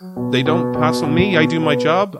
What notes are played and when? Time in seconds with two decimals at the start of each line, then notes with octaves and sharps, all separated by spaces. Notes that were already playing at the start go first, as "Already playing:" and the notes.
Already playing: F#3
0.16 B2
0.46 B2
0.75 B2
1.04 B2
1.33 B2
1.63 B3